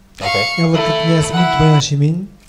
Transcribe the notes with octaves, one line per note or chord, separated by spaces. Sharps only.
F5 C#6
A3 E4
E4 F#5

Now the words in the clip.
Ok, Ela que conhece muito bem o Chiminho.